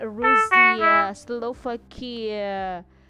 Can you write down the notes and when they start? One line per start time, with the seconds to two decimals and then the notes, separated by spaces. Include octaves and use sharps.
0.23 A4
0.52 F#4
0.81 E4